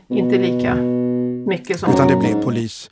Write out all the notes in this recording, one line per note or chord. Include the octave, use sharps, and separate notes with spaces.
B2
G#2
F#2
G#2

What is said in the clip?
inte lika mycket som... Utan det blev polis.